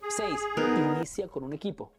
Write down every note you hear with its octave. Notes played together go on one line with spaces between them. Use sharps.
G#4
B3 D#4 A#4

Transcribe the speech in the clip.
Seis, inicia con un equipo.